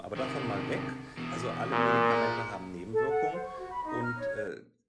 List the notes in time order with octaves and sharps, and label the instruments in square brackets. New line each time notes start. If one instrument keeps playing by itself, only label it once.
[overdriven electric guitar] C3 D#3
B2 E3
[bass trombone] A#2
[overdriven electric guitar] G#4 A#5
[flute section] A4
F#5
C5
C#6
F#4
B5
D#4
F6
C#5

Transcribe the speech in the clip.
Aber davon mal weg. Also alle Medikamente haben Nebenwirkungen und äh,